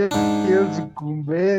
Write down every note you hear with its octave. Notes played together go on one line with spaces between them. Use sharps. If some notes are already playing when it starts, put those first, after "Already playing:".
G#2 D4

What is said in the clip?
el sucumbé,